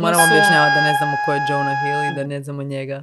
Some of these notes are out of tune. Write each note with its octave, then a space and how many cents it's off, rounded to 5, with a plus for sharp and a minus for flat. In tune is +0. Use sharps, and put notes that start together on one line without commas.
G#5 -25
G#5 +5